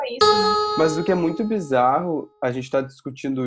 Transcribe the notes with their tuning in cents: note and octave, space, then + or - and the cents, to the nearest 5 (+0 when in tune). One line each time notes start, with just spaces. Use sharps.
G#4 +25